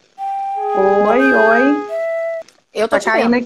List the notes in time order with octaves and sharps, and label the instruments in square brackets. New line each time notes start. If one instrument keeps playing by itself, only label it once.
[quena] G5
[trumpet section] G#4
[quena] G6
E5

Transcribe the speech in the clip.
Oi, Bom, oi. Eu tô tá caindo vendo.